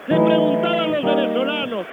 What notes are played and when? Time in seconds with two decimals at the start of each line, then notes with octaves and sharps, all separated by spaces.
0.11 E3 F#3 A3 D#4 E4
1.03 G3 A#3 D#4 G4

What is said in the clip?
Le preguntaban los venezolanos.